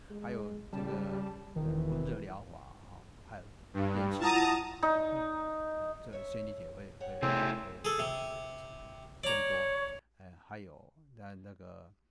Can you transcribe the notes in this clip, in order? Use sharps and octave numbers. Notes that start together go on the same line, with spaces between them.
G#3
C#3 G3 A5
E1 D#3 E3
G2
E4 F4 F#5 A5 A#5 D#6
D#4
C#5 E5
C#5 F#5 G5
C3 A3 C4 E4 G#4
G#4 A4
C3
C#5 D5 A#5